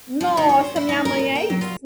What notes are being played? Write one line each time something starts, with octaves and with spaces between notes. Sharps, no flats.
F3
D#3
C#5
C5
E4
D#4
A#4
A#2
G5
F#3
F4